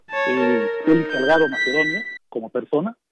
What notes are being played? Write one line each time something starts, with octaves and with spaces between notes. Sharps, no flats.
C#5 A5
A#4
D#4 A#4
G6
B6